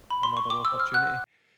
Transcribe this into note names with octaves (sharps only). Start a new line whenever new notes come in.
B5
C6
C#6
G5 D6
E6
C5
F6
F#5 F#6